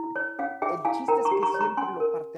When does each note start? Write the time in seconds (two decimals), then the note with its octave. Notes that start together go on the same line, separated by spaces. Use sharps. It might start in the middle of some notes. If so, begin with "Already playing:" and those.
Already playing: E4
0.16 C#5
0.39 C#4 C#5 F5
0.62 G#4 E5 G5
0.85 E4 F5 G#5
1.08 A#4 G5 A#5
1.25 A#5 C#6
1.31 G4
1.43 A#5 C#6
1.54 C#5
1.60 A#5 C#6
1.77 C#4 G#5 C6
2.00 A#4